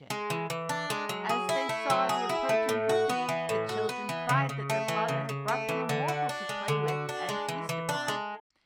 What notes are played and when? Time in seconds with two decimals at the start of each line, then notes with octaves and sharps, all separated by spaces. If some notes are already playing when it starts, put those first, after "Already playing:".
0.10 G#3
0.30 E3
0.50 E3
0.69 D4
0.90 G#3
1.09 F#3
1.29 G#4
1.49 E4
1.69 A3
1.90 F#3
2.09 G#4
2.29 E4
2.49 A3
2.69 A2
2.89 F#4
3.09 B3
3.29 E3
3.49 A2
3.69 F#4
3.89 B3
4.09 E3
4.29 C#3
4.49 C#3
4.70 A3
4.88 E3
5.08 C#3
5.29 C#3
5.48 A3
5.69 E3
5.89 D3
6.08 F#4
6.29 D4
6.49 G#3
6.68 D3
6.88 F#4
7.09 D4
7.29 G#3
7.48 E3
7.69 E3
7.89 D4
8.08 G#3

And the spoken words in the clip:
it. As they saw the approaching company, the children cried that their father had brought them a mortal to play with and feast upon.